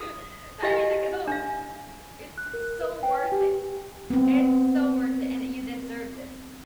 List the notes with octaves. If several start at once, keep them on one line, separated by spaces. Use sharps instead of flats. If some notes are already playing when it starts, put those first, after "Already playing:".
D#6
E4 G4 D#5 F5 G#5
D4 F5
F#6
A#4
B4
G5
G#5
G4
B3 C4